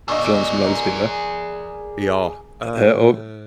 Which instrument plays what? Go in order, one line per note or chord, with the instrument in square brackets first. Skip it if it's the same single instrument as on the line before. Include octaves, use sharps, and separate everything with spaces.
[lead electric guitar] G#4 D5 [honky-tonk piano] D#5 C#6 E6
[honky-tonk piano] A#4